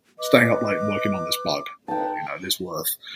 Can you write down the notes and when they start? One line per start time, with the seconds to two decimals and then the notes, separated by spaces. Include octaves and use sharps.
0.19 B4 D#5 D6
1.88 D#4 B4 G5 A5